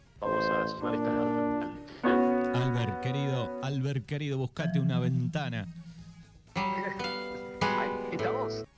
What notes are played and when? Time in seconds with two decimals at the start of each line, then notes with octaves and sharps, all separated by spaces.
0.25 A1 C5
0.83 A#2 D4
2.03 B3 C#4 F#4
4.60 E3 F3
6.55 F#3 G3
6.99 B3 F5
7.61 G3 G#3 B3 F#4 G#4
8.19 A2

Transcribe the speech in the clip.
Vamos a sumar esta al, Albert, querido, Albert, querido, buscate una ventana. Ahí estamos.